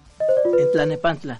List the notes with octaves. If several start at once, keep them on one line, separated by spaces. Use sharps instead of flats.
D#5
C5
D5
F4
B4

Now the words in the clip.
En Tlanepantla.